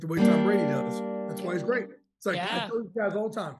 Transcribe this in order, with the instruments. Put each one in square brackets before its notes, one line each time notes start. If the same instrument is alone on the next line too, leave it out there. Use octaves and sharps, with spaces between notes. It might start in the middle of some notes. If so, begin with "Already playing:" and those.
[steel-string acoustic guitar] G3 A#3 C4 D4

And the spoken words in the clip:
the way Tom Brady does. That's why he's great. It's like Yeah. I tell these guys all the time.